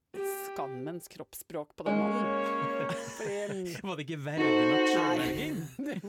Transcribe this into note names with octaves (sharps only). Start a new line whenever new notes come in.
G4
G#3 A#3 C#4 C#5
D#4 F#4 A4 C5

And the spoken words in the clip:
skammens kroppsspråk på den mannen. Fordi Var det ikke verdig nok sjølberging?